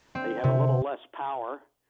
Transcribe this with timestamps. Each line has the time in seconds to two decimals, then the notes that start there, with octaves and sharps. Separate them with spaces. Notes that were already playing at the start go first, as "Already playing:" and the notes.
0.15 C4
0.44 C3